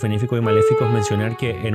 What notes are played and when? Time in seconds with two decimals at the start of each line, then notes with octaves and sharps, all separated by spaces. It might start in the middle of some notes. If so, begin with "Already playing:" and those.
Already playing: G#4
0.43 A4
0.82 G#4
1.21 F#4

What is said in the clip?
benéficos y maléficos, mencionar que en